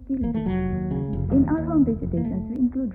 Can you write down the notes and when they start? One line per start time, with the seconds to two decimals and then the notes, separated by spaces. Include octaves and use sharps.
0.24 A#3
0.34 A3
0.46 F1 F#3
0.69 D#2
0.91 C#3
1.13 F1
1.35 D#2
1.58 D#2
1.80 F1
2.02 F1
2.17 A#3
2.25 F#1 A3